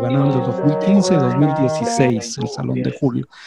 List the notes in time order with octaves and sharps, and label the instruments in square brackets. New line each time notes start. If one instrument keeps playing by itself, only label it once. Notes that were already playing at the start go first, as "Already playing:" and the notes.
Already playing: [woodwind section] C4
F#3
D#3
F#3
D#3
A#3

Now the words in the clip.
ganó en el 2015 y 2016 el Salón de Julio,